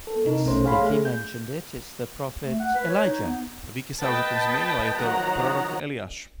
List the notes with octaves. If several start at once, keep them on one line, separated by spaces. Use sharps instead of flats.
A4
C3 D#4 A#4
A#1 B2 A3 C#4 C5
G#4 C#5 F5 G#5 B5 C6
A3 G#4
G6
A3
F#5
B4
C#5
D#4
B3
B4 D#5 G5 A5
D#3 F3 F#3 F#5 A#5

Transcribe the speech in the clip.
It's Vicky mentioned it. It's the prophet Elijah. Vicky sa už o tom zmienila, je to prorok Eliáš.